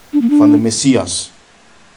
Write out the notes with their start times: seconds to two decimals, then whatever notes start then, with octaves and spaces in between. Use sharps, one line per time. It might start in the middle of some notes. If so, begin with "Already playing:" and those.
0.13 D4
0.22 A#3
0.30 D4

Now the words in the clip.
van de Messias.